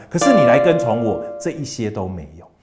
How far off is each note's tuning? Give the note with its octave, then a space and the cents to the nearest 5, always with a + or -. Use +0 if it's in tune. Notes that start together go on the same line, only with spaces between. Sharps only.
F4 -15 D5 +0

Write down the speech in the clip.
可是你来跟从我，这一些都没有。